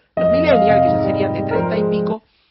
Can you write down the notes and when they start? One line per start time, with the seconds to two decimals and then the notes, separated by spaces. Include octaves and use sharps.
0.17 F2 D#5
0.34 F2
0.51 F2 F5
0.68 C3 D#5
0.86 G#2
1.04 G3
1.21 G3
1.38 G3
1.51 A#4
1.55 F3 C5
1.73 G#3